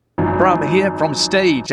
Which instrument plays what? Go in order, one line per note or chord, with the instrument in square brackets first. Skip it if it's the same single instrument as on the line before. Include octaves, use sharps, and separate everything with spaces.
[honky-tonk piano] G#1 F#2 F3